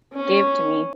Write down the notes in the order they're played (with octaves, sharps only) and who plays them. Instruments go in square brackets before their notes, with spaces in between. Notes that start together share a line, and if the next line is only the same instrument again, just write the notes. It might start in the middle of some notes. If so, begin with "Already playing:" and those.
[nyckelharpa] C#4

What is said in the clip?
gave it to me.